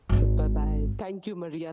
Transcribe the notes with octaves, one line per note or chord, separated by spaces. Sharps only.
G#1 G#2